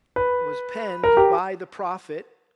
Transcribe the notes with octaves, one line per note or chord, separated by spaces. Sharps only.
B4
A#4
G4